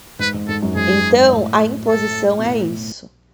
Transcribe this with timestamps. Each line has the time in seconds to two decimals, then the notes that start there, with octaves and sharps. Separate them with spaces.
0.19 G#2 B4
0.34 G#2
0.48 G#2 A4
0.62 F#2
0.76 G#2 G#4
1.32 A2
1.89 A4
2.38 B2
2.45 A2